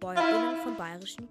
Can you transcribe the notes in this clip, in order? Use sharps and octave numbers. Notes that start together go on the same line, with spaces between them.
F4
E4